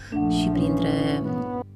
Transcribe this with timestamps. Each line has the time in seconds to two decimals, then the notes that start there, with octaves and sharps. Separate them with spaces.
0.12 A#1 F3 A3 D4 F#5
0.54 E3 C#4
1.24 B3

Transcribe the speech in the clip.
și printre